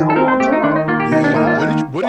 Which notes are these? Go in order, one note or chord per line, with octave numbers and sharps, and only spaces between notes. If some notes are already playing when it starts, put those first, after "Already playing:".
Already playing: D#3
A4
C4 A#4
C5
A3 G4
D#4
D#3 D4
D#4
A#3 F4
G4
D#3 D#4
D4
A#3 D#4
F4
D#3 D#4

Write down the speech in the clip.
hold on, time out. yeah Five? what did you what